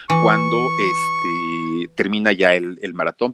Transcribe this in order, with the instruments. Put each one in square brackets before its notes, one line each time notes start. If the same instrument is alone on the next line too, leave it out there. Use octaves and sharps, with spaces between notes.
[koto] E3 [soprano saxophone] C#6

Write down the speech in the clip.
cuando este, termina ya el, el, maratón.